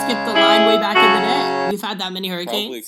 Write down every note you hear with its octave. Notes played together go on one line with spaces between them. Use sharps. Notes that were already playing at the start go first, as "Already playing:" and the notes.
Already playing: C#3 G#3
E4 G#4
C#3 F#3 F#4 A4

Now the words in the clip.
skip the line way back in the day? We've had that many Probably a hurricanes.